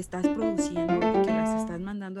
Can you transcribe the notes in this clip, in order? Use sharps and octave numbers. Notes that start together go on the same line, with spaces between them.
D4
E4
D4
E4
F3 F4
A3 A4
G3 G4
A3 A4